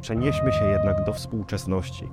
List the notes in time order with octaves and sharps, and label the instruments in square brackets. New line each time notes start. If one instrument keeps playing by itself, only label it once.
[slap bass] G1 D#2 [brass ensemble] D#5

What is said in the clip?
Przenieśmy się jednak do współczesności.